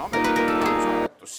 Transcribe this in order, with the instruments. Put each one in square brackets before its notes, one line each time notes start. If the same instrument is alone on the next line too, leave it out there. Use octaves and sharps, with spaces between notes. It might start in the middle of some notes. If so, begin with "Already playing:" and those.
[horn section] A#2 G3 A#3 D#4 [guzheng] A#4
[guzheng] B4
A#4
A4
G#4 A4